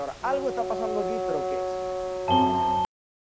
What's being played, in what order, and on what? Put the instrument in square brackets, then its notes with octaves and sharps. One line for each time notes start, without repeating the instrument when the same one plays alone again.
[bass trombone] F#3
[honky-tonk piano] F#2 C4 [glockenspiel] A5 G7